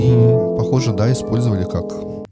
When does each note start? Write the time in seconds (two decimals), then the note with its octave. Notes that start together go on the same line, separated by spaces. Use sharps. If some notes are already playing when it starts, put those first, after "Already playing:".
Already playing: F2 E3 A3
0.29 D4
0.75 E2 D3 G#3 E4
1.20 D5